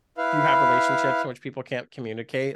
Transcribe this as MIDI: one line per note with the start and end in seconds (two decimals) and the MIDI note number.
0.17 1.22 64
0.17 1.22 71
0.17 1.22 77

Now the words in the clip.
you have relationships in which people can't communicate.